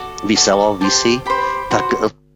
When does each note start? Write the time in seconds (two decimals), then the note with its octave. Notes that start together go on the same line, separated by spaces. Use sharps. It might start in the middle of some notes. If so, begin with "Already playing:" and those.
Already playing: F#4 A4 D5
0.36 F#4 A4 D5
0.81 G4 C5 A5
1.26 G4 C5 B5
1.71 F#4 C5